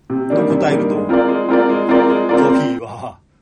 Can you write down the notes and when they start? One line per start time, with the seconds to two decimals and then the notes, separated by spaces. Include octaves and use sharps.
0.10 C3
0.30 D#3 G3 A#3 D4
0.50 C3
0.69 D#3 G3 A#3 D4
0.90 G#3
1.09 C4 F4 A#4 D5
1.29 G#3
1.49 C4 F4 A#4 D5
1.70 G#3
1.89 C4 F4 A#4 D5
2.09 G#3
2.29 C4 F4 A#4 D5
2.49 C4